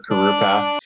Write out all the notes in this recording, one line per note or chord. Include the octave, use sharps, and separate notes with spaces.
D4